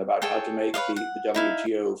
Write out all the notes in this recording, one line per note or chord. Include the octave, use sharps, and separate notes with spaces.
G#4 A4 C#5 G5
B4 C#5 D#5 F5
F#5
D#4 E4 F5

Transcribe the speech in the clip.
about how to make the, the WTO